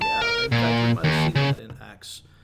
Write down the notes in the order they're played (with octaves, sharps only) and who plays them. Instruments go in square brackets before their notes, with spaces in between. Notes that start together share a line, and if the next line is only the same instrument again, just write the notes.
[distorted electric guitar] A5
A#4
A#2
D#2
C#3